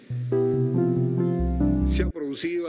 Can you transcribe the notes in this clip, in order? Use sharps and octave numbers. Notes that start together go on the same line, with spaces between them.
B2
B3 E4 G4
C3
F3 C4 F4
C3
F3 C4 F4
C2
C3 E3 G3 D4
C2